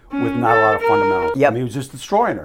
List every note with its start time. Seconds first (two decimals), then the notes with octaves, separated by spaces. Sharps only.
0.12 C#4
0.47 A4
0.81 A#4